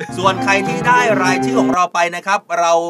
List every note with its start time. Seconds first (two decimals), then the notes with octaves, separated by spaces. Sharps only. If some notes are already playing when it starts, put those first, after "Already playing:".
Already playing: G#5
0.09 A#2
0.23 A#2
0.37 C4 G5
0.52 G3 G5
0.66 E3
0.81 E3
0.96 G#3
1.09 C3
1.25 C3 G5
1.39 C3
1.53 C4